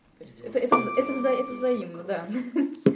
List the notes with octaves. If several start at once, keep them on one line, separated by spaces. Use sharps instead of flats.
D6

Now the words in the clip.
То есть это, это, это, вза, это взаимно, да.